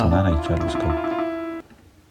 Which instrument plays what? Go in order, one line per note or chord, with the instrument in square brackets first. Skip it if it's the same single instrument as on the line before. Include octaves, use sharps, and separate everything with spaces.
[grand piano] D4
E4
F4
E4
F4
E4
F4
E4
F4
E4
F4
E4
F4
E4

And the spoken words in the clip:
ምናምን አይቻለሁ እስካሁን።